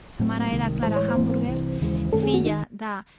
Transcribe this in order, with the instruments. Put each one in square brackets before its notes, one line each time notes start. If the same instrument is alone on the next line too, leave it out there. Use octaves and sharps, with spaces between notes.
[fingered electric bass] A2 F#3 A3 C4
C2 C3 D#3 G#3
[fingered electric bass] A2 E3 G#3 [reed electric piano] C5
[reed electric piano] C#5
C5
[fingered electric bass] G#2 E3 C4
C2 C3 E3
D#2 C#3 E3 G#3
[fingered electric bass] F#2 D#3 A3 C#4 [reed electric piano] A4
[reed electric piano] G#4
F#4
[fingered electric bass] C3 D#3 [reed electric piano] D#4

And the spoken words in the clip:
Sa mare era Clara Hamburger, filla de